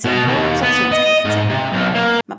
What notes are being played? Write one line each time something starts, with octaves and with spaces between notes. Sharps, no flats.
B2
D#2
B3
D#5
G#2
C3
B1
A#3